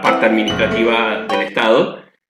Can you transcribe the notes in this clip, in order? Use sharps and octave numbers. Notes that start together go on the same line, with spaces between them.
E3 C4 F#5
F#1 F#7
A3
B4 C#5 G5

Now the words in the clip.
parte administrativa del Estado.